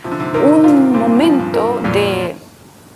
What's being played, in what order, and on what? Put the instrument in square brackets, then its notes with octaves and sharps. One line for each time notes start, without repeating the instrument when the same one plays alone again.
[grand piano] C3 [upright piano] F3
[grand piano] D3
G#2 C3
[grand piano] C3 D#3 [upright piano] A#4
[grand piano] G#2 C3 [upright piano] F4
[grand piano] G2 A#2 [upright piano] C4
[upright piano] F3
[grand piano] G2
[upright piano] A#4
[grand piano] F2 [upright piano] A#2